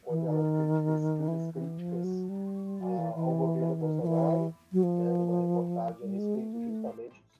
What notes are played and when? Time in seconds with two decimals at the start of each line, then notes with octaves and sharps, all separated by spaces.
0.10 E3
0.28 D#3
1.28 E3
1.54 E3
1.78 F3
2.04 F#3
2.29 G3
2.81 F#3
2.98 E3
3.14 E3
3.82 D#3
4.02 F3
4.07 E3
4.73 F#3
4.83 F3
6.02 G3
6.19 G#3
6.35 A3
6.53 A#3
6.70 A3